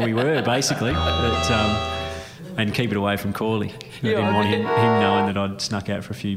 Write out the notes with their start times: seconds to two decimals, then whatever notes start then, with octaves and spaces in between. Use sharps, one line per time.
0.91 E2 G4 C#5 D#6
1.33 E5
4.21 G#5 A#5
4.63 D4 E4 F#4 A#4